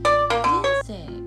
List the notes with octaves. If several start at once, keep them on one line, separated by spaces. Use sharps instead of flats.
D5
A#3
D3
C#5